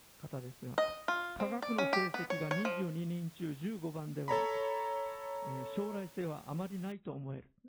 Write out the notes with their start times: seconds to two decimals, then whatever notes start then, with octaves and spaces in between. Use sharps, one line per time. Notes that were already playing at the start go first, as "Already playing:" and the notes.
0.78 D#5
1.08 F4
1.40 C4
1.62 D5
1.78 C#4
1.93 G4
2.14 B3
2.30 C#5
2.51 C#5
2.65 F3
4.28 A4 C#5 A#5 B5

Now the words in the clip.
方ですが、科学の成績が22人中15番では、将来性はあまりないと思える。